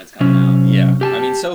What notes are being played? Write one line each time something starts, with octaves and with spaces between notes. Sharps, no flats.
C3 F#3 C#4
G4 G#5 A5